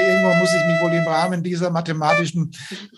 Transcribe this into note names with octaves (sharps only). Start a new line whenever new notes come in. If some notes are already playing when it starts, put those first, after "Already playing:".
Already playing: E5
D5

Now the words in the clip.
Irgendwo muss ich mich wohl im Rahmen dieser mathematischen